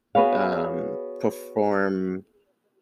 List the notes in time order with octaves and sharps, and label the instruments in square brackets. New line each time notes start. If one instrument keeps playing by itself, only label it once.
[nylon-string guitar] B3 F#4 G#4 B4 C#5 F5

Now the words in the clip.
um, perform